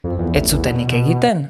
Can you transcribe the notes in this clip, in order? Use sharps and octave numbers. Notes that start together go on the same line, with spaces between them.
F2
E2
A1
E2
B2
B2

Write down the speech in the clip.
ez zutenik egiten.